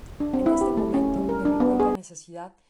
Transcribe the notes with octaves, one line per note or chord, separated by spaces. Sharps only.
D4
C4
E4
G4
A3
C#4
G3
A#4
D4
B3
G#4